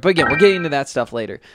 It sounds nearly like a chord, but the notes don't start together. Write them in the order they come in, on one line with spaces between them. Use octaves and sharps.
A#6 E6 G6 D7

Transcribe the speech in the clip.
But again, we're getting into that stuff later.